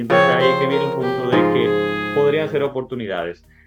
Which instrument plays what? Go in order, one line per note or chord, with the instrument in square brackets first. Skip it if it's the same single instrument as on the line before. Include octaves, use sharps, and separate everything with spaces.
[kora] C#3 F3 C4 [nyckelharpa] C#5
[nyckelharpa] C5
A#4
G4
[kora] G#2 F3 G#3 [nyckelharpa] F4
[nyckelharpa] G#4